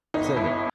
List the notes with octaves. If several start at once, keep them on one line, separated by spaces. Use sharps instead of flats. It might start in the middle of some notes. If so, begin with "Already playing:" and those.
G1 D#4
G1 E4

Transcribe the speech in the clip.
בסדר.